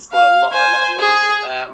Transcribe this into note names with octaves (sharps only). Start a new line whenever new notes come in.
F5
C5 G#5
G#4